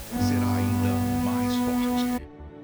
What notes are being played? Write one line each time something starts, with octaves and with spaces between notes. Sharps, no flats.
G2 B3